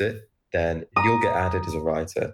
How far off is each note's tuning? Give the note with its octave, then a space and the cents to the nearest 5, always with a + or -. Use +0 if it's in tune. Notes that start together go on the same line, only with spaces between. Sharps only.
A#5 +10 D#6 -15